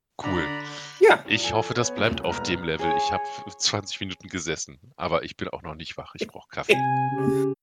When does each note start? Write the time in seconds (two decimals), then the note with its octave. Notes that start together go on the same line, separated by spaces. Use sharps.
0.24 D3 D5 A#5 B5
1.26 E2 F3
1.44 A4 G#5
1.75 B3 C#5
1.97 A#2 C#3 A3
2.08 C2
2.28 E1 B3 A#5 F6
2.79 G#4 C#5
6.73 C3 G#5
7.11 C#3 G4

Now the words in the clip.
cool. ja. Ich hoffe, das bleibt auf dem Level. Ich habe 20 Minuten gesessen, aber ich bin auch noch nicht wach. Ich brauche Kaffee.